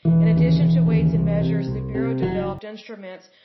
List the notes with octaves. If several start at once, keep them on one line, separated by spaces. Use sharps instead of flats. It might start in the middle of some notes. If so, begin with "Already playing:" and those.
E1 E3
D#2 C#3
E1
D#2 C#3
C2
C3
C2
C3
F#1 F#3